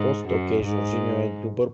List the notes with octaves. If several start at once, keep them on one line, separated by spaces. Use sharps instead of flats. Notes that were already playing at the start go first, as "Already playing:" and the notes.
Already playing: G#2
F#2
G#2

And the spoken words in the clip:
пост. Окей, Жоржиньо е добър